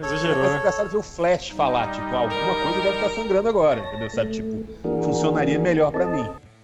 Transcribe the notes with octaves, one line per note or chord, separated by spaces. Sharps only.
A4 C#5
G3 D#4
A#4
C#5 A5 A#6
A3
E3 A#3 D4 F#4 G#4 A#4
C4 A4 D#5 A5